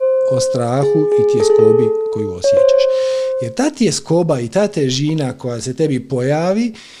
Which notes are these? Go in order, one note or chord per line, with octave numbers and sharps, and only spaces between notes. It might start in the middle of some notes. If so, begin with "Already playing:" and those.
Already playing: C5
G#4
G#4
A4
G#4
A4
C#5
C5